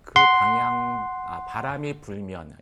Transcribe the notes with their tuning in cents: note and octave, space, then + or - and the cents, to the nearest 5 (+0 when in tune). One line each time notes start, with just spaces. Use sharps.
F#5 +0 C6 +0